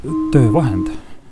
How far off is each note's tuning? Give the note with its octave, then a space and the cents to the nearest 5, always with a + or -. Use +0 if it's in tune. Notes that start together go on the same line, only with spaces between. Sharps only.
D#4 +20 C6 +0